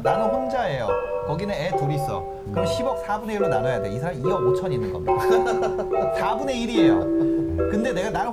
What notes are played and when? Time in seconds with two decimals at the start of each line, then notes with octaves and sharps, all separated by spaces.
0.05 A#4 C#5 E5 G5 B5
0.88 B4 D5 A#5 C#6
1.72 G4 C#5 G5
2.56 B4 E5 B5
3.40 G4 B4 E5
4.24 F#4 A#4 C#5
5.07 F#4 C#5 G5 A#5
5.91 G4 A#4 E5 G5
6.75 E4 G4 A#4 D5
7.58 G4 B4 D5